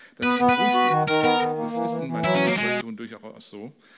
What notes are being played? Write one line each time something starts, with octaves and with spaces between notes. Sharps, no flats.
B3 B4
B3
B4
B3
F#4
D#3
D#3 A#4
B3 A#4
D#3
A#3
E3
E3
E3
F#3 E4
C#4
B2
A#3
B2 G#3